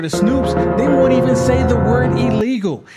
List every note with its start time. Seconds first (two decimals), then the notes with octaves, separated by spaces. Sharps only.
0.13 F3
0.28 D#2
0.43 C#3
0.57 F3
0.71 C#3
0.87 F3
1.02 B2
1.16 F#1
1.32 B2
1.45 E2
1.61 F#1
1.75 F#1
1.90 G#3
2.04 F3
2.20 C3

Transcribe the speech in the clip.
to Snopes, they won't even say the word illegal.